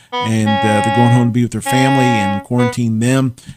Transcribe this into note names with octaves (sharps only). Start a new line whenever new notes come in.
B3
C#4
C#4
B3